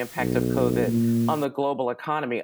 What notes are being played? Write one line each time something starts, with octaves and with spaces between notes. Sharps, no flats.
B1
A#2